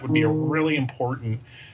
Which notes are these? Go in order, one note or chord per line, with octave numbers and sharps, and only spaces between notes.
D#3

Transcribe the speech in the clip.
would be a really important